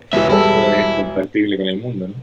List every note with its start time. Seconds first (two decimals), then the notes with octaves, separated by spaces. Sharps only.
0.13 E1 C#2 E3 E5
0.30 G3 E4 G#4 A4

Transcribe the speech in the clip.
Esto es compartible con el mundo, ¿no?